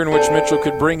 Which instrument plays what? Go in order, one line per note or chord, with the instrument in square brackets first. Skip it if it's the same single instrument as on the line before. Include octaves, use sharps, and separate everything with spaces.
[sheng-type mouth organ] C4 G5 G6 [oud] D4 G#4 [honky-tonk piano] A4